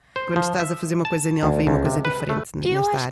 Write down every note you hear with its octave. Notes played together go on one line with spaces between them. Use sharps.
C5
F3
E5
A5
D2
C#2
C3
B4
A3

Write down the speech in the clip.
Quando estás a fazer uma coisa nova e uma coisa diferente Eu nesta acho área.